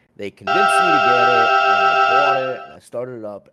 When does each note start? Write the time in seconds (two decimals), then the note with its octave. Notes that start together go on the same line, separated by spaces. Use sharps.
0.47 G4 E5 F5